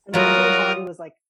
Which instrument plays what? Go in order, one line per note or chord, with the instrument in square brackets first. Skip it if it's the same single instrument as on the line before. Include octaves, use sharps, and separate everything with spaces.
[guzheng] F#3 G3 [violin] F4 D#6 [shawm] F#4 [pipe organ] A#4 A#5